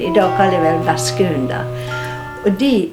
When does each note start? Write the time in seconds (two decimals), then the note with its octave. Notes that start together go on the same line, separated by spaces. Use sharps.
0.04 E4
0.21 B2 G4 A#4 C#5
0.83 C4
1.87 D4 F6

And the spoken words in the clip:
i dag kaller vi vel veskehunder. Og de